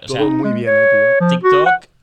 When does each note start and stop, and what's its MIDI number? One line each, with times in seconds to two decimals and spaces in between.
0.20 0.44 63
0.44 0.60 56
0.66 1.17 73
1.20 1.35 53
1.44 1.65 66
1.66 1.74 78